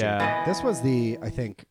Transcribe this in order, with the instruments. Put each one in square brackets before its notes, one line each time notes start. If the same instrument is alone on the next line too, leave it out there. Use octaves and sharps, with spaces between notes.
[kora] E3 B3 D#5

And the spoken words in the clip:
Yeah. this was the, I think,